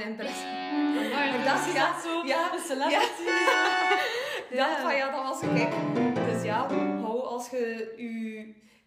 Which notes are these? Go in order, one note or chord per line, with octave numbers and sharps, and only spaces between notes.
C#4 F#4
D4
F#3 A#3 C#4 B4 G5 A5
D3
F#4 F#5 A5 F#6
B2 D3 E3 F3 G3
E5 A#5
B1 D3 E3 G#3 E4 C6
B3 F4 A#4 B4
A#2 F3 A3 C4 E4 G4
G3 C#4 D4 F#4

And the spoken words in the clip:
in Brussel. Amai, Ik dat dacht, is ja, zo ja, een celebrity. Zo. Ik dacht van, ja, dat was ik. ik. Dus ja, hou als je je,